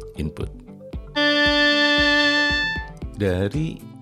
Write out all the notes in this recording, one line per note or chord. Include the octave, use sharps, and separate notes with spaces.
D4 A5